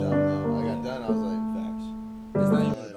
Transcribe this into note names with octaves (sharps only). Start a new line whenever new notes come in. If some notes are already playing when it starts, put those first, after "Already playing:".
Already playing: G2 D3
D4
A#3
A3
G2 D3 G3
A3